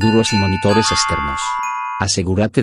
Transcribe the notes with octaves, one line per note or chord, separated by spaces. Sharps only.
A5 F#6 A6 F7
A5 F#6 A6 C#7 D7 E7
A5 D#6 F#6 G#6 F#7
C#6 D#6 F6 G6 A6 C7
B5
D#7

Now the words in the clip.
duros y monitores externos, asegúrate